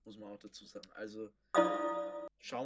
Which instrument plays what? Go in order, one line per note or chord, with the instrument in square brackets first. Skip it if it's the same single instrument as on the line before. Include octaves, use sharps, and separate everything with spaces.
[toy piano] E4 D5 F5 D#6